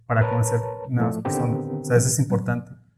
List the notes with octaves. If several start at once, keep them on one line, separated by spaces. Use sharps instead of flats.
A#4 B4 C#5 A5 A#5
A2 F3 A3
D3 D#3 B3 C4 G4 A#4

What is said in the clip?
para conocer nuevas personas. O sea, eso es importante.